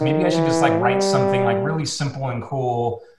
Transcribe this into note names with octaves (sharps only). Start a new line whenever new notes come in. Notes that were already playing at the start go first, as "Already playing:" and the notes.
Already playing: D#3
E3
G3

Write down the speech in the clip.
Maybe I should just like write something like really simple and cool